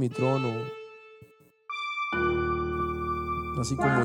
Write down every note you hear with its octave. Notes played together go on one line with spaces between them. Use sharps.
A4
D6
D#1 F#6
G#3 F4